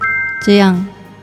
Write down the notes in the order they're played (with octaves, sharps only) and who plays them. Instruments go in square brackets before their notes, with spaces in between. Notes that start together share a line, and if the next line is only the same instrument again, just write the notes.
[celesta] E6 G6 C7